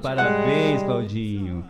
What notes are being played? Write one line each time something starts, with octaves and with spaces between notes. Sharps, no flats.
G3 G#3 F#5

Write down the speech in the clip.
parabéns, Claudinho.